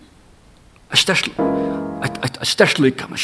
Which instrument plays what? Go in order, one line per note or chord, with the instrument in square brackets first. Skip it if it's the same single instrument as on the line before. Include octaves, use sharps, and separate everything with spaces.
[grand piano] F#2 E3 G#3 A#3 E4 F4